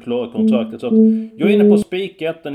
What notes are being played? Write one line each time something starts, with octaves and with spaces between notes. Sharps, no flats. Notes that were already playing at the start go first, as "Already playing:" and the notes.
A3
A3
G#3